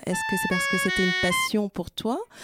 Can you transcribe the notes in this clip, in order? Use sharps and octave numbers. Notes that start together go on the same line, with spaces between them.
A5
C#5
F#4
C6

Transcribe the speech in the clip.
Est-ce que c'est parce que c'était une passion pour toi,